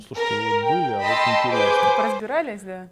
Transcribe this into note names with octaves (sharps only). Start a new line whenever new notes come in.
A#4
G5
D#5 G5 A5 B5 C6 E6
G#4 B4 C5 G#5 D6 G6
C5